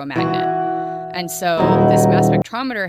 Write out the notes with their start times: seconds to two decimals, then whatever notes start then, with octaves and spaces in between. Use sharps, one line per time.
0.16 E3 F#4
1.57 D#1 F#3 D#4 E4